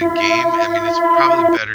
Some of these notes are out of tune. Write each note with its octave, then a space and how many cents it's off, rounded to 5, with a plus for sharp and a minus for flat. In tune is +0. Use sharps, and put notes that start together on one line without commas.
E4 +35